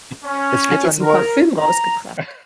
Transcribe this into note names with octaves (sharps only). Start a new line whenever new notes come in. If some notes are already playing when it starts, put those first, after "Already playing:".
C#4
A#4
A#5